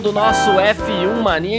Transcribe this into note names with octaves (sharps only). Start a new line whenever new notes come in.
F#5
C3 D#3 G3 C4 E4 G5
C3 D#3 G3 C4 E4